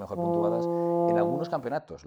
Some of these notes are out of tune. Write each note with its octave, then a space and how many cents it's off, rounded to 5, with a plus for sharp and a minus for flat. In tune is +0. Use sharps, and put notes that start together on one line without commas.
F3 -35